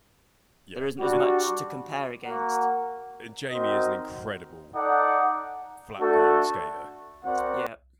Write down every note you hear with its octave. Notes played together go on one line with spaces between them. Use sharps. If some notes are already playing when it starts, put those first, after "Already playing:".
G3 D4 F#4
A#3 F#4 A#4 F#5
C4 D#4 F#4 A#4 D#5
D#4 A4 D5 F#5
A3 D4 F#4 A4
C4 F#4 A#4 D5 F#5